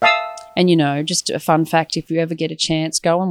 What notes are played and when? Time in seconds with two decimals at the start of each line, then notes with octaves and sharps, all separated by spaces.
0.02 E5 F5 A5 D#6 E6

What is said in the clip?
and you know, just a fun fact: if you ever get a chance, go and